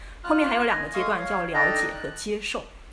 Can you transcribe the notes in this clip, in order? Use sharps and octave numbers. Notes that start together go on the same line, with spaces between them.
F4 F6 F#6
D#5 G#5
G#3 A3 F5 C#6 D#6
C#5 F5
D4 D#4 A4 D#5 G5 A#5
F#6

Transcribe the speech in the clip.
后面还有两个阶段，叫了解和接受。